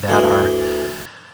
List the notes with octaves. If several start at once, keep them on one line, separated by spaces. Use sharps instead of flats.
D2 E3 G#4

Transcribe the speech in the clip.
that are